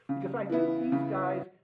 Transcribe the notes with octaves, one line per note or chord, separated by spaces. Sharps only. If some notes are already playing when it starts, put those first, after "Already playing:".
C#3
E3 B3 E4
C#3